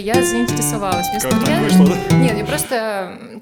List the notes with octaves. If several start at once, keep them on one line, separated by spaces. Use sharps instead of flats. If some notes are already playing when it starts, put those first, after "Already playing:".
F4
D3
G5
A3
D3
F#3
G4
E3
D2